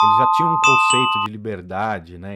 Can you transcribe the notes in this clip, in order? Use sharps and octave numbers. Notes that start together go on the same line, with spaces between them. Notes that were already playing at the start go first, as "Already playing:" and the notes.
Already playing: A5 C6 D#6
A5 C6 D#6 E7
F#7